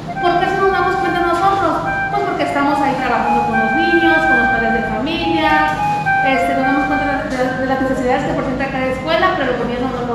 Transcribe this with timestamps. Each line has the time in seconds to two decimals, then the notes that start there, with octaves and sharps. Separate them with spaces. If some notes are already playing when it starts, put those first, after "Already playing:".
0.07 F5
0.15 G5
1.84 G5
2.12 F5
2.39 F5
2.69 G#5
2.96 G5
3.24 G#5
3.52 G5
5.21 G#5
5.43 G#5
5.49 G5
5.77 G#5
6.05 G5
6.34 F5
6.61 G5
6.90 G5
7.17 D#5
7.45 C5
7.73 C5
7.95 D#5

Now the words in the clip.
¿Por qué se nos damos cuenta nosotros? Pues porque estamos ahí trabajando con los niños, con los padres de familia, este, nos damos cuenta de, las necesidades que presenta cada escuela, pero el gobierno no